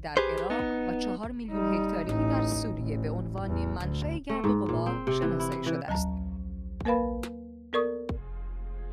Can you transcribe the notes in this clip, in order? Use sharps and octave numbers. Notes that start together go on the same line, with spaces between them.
G4 G#4 B4 C5
B3 D#4
G3 D#4
A1 D#4
A1
E2
D2
A3
G#2
A#2
C4
C3
E3
E4
E3
D2 F#3 A5 A#5
A#3 A#4 B4 F5 B5
B3 A4 A#4 D5 C#6 D#6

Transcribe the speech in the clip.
در عراق و 4 میلیون هکتاری در سوریه به عنوان منشأ گرد و غبار شناسایی شده است.